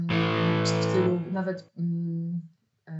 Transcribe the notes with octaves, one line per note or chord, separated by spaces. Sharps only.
A2 E3